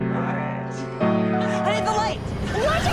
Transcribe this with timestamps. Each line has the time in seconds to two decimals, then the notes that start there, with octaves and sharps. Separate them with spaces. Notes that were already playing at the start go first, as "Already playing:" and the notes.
Already playing: C3 F#3 A3
1.01 A2 F#3 A3 D#5
1.33 F#5
1.66 D#5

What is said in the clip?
All right. I need the light.